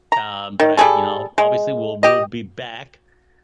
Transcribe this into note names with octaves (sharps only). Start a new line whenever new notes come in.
A#5
D#3
G3 G#3 G#4 A4
G#3
G4 D#5